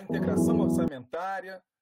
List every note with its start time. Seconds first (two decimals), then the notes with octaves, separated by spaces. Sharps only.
0.09 E2 E3
0.19 F#2 F#3
0.27 G#2 G#3
0.37 E2 E3